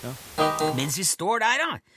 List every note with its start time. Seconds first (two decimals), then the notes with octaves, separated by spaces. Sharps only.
0.38 D#3 G#3 D#4 G4 B4 D#5
0.60 D#3